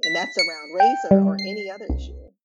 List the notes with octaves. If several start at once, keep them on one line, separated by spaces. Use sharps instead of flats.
B6
C#7
G5
G3
C7
C2